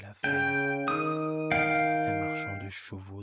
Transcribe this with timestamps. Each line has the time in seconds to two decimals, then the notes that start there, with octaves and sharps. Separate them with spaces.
0.24 C#3 G5
0.88 D#3 D#6
1.51 F5 G5